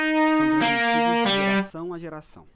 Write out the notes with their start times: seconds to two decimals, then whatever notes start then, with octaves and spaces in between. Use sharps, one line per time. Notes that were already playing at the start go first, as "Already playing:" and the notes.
Already playing: D#4
0.62 A#3
1.26 G3